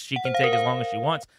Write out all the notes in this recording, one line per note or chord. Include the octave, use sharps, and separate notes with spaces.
F#5
C5
F5
A#4
F5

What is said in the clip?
She can take as long as she wants.